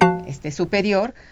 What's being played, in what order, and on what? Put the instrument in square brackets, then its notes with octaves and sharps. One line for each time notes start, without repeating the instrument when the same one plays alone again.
[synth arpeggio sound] F3 F#4 F5 A5 F#6 C7